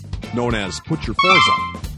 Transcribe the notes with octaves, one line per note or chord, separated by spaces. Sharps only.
C#6
E6
D6
C6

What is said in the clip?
known as Put Your Fours Up.